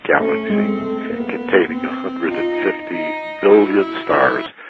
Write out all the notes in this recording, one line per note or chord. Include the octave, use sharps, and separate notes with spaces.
A3 C#4
G#3 C4
A3
A#3 B3
B3 C4
D#4 F4
D#4
E4 F#4
E4
E4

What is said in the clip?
galaxy, containing 150 billion stars,